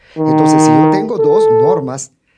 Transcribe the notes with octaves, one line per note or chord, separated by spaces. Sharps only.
D#3
A4